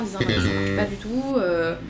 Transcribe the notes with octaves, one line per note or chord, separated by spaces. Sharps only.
A#2
G#2
F2
G2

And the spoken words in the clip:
en disant non mais ça marche pas du tout, euh,